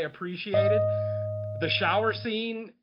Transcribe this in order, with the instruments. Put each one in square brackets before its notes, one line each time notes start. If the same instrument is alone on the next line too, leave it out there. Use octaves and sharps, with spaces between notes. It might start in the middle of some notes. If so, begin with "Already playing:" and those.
[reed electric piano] G#2 D#5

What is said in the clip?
appreciated. The shower scene,